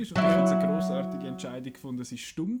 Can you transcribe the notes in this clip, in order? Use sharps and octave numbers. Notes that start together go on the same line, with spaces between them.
F#3 E4